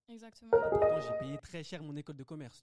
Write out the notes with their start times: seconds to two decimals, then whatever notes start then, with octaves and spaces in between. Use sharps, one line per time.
0.53 A#4
0.62 D#5
0.72 G#4
0.82 D#5